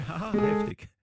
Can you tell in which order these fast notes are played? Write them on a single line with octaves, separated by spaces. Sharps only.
G#3 G#4 A4